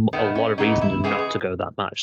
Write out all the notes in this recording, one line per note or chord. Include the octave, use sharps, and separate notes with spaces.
D#3 A3 B3
C#4
C#3 E3 B3 D#4
E4
C#3 E3 G#3 B3 G#4
G#4